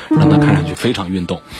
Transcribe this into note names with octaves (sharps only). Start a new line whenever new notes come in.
D#4
D#3
D3